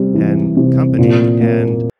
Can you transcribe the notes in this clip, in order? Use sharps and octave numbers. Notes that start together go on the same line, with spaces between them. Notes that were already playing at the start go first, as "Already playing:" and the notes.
Already playing: C3 G3
E3
C3
A#2
A#3